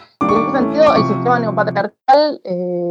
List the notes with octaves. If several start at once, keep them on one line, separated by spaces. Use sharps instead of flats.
D#3 G3 A#3 D4 D6
C#6
D6
E3 A3 C#4
D6
C3 F3 C#6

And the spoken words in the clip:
Y en ese sentido, el sistema neopatriarcal